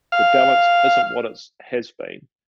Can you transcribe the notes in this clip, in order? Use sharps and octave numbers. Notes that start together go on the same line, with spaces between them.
F5